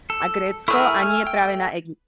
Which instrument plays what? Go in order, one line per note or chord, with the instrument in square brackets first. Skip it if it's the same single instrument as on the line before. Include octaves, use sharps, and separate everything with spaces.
[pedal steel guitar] A4
[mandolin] A3 E6 [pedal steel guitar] E4 G#4 A#4
[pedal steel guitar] G#5 F6
G5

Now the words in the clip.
a Grécko a nie práve na Egypt.